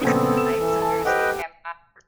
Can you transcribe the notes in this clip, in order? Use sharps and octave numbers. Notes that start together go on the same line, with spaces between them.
A#1 C#3 B3 C4 A4
E7
E3
G#5 A5
G4 B4 C5 D#5 F#5 G5